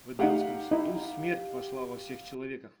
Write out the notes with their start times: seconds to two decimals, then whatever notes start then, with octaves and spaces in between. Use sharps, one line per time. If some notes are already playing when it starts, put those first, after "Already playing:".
0.19 A3 D#4 G4 F5 F#5
0.71 D#4 E4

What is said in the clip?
в Эдемском саду, смерть вошла во всех человеках,